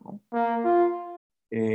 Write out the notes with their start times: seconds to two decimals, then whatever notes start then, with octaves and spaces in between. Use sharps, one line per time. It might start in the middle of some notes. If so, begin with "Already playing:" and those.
0.33 A#3
0.64 F4